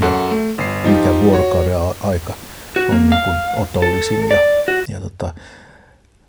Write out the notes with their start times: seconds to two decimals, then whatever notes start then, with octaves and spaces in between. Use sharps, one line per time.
0.02 F#2 F#4 A4 F#5
0.31 A3
0.58 G1 C7
0.84 F3 D#4 F4 G4
1.33 F#4 C#5
2.76 F#4
2.92 A#3
3.12 F5
3.82 A4
4.31 D5
4.68 F#4